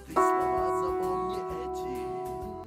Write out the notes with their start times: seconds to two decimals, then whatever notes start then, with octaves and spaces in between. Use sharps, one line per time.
0.16 E4 F#4